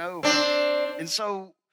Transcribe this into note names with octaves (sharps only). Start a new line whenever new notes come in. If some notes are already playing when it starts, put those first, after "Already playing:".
C4 D4